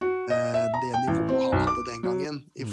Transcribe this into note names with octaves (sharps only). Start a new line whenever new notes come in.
F#4
D#5
E5
A#5
G5
A1
C4
B1
D6
F#3